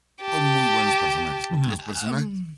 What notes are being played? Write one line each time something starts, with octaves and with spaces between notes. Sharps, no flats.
G4 A5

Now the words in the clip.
con muy buenos personajes. Porque los personajes.